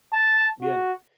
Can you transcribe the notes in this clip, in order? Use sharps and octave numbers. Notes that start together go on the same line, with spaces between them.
A5
F#4